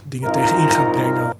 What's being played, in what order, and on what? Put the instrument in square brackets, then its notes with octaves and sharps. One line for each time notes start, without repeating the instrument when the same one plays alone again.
[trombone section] C2 D#4 F4 A#4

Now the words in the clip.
dingen tegenin gaat brengen